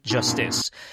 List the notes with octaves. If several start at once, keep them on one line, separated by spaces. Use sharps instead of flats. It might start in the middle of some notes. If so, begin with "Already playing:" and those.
G#2 B2
F#2 A#2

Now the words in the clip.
justice.